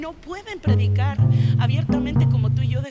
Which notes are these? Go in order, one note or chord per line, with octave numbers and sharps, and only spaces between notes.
G2 G#3
A2 C3
B1 G#3 B3
G#1 C3 A#3